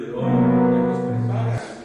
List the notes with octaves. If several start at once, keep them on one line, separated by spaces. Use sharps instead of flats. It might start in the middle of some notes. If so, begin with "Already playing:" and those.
C3 F#3 A#3 B3
A#2